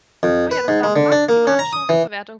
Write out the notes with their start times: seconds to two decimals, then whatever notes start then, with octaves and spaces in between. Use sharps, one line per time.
0.23 F2
0.51 B4
0.68 G#2
0.83 G#3
0.96 D3
1.12 D4
1.29 A#3
1.47 C#4
1.59 A#5
1.73 D#6
1.89 E3